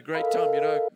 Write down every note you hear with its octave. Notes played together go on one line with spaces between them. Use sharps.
A4 A#4 D#5 F5 B5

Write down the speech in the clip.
great time. You know,